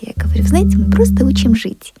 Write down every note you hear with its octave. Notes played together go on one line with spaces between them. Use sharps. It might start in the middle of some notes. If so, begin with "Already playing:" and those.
D#2
G3
G3
G3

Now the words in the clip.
Я говорю, знаете, мы просто учим жить.